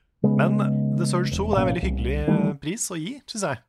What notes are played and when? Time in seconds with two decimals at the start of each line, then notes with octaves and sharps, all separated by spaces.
0.23 C#3 G#3 B3
1.31 E1
1.55 A1 B2 A#3 C#4
1.82 C2
2.27 D#3 E3 G3 A3